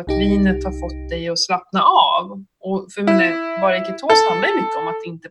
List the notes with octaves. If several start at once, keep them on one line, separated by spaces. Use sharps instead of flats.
C2 D#4 G4
E4
A4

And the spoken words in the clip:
att vinet har fått dig att slappna av. Och för men, vara i ketos handlar ju mycket om att inte